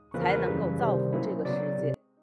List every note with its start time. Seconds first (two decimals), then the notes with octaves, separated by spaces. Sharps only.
0.14 E2 C#3 F3 A#3 C#4 B4
0.22 A#4
0.30 B4
0.47 F#2 C#3 E3 G3
0.79 C3 D#3 G3 C5
1.13 B2 F#3 A#3 C#4 E4
1.45 C#3 F#3 B3 D5
1.78 C3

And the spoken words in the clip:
才能够造福这个世界，